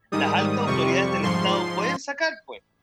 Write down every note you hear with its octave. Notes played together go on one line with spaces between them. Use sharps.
G#2 D#3 G3 D#6
F2 C3 G3 C#6
G#2 F3 C6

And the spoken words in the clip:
las altas autoridades del Estado pueden sacar, pues.